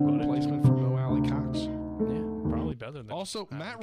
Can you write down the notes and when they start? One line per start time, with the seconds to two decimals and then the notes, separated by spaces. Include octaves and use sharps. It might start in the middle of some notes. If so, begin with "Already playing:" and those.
Already playing: D3 C4
0.18 D3
0.64 C3
1.09 D2
1.54 D#4
1.99 A3
2.45 D#2